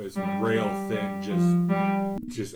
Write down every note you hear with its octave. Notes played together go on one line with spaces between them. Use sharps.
G3
G3
G3
F3
G3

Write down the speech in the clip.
It's rail thin, just, just.